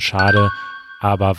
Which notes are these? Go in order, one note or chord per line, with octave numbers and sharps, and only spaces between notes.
F#6
G6
C#6